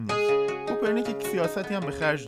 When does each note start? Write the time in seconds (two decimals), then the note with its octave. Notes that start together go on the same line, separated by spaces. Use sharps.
0.09 G#3 G#4
0.28 C#3
0.48 F#4
0.67 D#4
0.86 G#3
1.05 C#3
1.24 F#4
1.44 D#4
1.64 B3
1.82 C#3
2.02 B4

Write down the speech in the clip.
نیست. کوپرنیک یک سیاستی هم به خرج